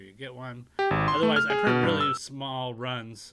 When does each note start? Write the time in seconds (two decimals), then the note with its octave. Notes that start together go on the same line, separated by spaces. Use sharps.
0.79 G4
0.91 G#1
1.08 C6
1.23 A3
1.36 F6
1.50 G#4
1.67 B2
1.83 G2
2.00 E6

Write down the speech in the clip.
you get one. Otherwise, I print really small runs.